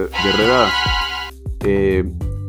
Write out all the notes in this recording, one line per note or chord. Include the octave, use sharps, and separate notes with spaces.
F#5 G#5 B5 C6 F6 F#6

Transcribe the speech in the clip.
de redadas. Eh,